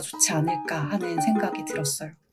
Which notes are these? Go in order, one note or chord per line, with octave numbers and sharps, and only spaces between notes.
D#4 B5
G4 B4
D#4 G#5
G4 B4
D4
F4 G#4 B4
D4 G5
F4 G#4 B4
D#4
G#4 B4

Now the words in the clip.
좋지 않을까 하는 생각이 들었어요.